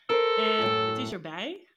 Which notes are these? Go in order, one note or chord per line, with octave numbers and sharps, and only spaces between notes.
A4 A#4 C5
F#2 A2